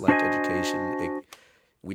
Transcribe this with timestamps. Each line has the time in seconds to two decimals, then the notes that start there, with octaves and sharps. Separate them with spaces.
0.08 D4 F#4 C5 C#5 D#5 G#5